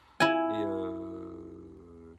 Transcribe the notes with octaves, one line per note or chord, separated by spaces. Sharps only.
E4 G#5